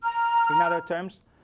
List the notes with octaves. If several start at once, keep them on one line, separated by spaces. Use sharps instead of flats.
A#5 F6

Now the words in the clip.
In other terms,